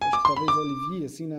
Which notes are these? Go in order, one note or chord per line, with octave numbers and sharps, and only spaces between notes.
G#5
D6
C6
B5
D6